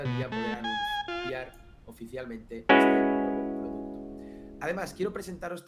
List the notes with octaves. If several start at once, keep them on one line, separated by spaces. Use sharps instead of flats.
B2
A3
G#5
F4
G#3 C#4 E4 F#4 B4